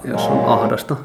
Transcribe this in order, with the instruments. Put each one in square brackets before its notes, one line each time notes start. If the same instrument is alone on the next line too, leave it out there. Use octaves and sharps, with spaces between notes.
[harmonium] A#2 F#3 G#3